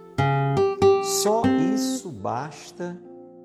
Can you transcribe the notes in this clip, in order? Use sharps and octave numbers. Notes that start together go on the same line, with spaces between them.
C#3
G4
G4
C4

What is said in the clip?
Só isso basta